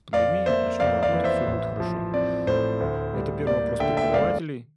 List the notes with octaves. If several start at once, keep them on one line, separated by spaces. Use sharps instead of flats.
F2 D5 F5
A#3 C5 E5
F2 D5 F5
D5 F5
E3
C5 E5
A1
F3
C4 D5
A2 C5
D2
G3
A#3 D5
D3 E5 G5
E5 G5
E1 D5 F5